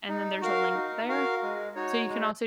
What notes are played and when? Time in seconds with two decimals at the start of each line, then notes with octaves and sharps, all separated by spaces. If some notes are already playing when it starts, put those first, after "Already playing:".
0.08 D#4
0.42 F#4 A#4 F5
0.74 D#4
1.08 F#4 A#4 F5
1.42 G#3
1.75 D#4 F#4 C#5
2.08 G#3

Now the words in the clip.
and then there's a link there. So you can also